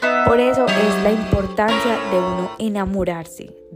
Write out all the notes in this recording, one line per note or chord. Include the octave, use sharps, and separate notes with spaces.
B3 D#4 E5
F#3 G4 C#5
A2 A3 C#4 A#4 C#5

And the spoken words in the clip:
Por eso es la importancia de uno enamorarse